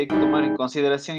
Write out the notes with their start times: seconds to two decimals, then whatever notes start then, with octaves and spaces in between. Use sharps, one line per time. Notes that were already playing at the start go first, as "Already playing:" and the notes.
Already playing: C3
0.10 G#2 E3 G3 G5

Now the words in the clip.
hay que tomar en consideración